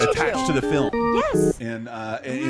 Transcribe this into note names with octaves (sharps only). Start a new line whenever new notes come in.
A4 F#5 D#6 E6
A#4
C4 G5 C6
D4 G#4 G5 A5
A#3 A#4 A#5 D6
D#3 F#3 D#4 F#4 G#4 A4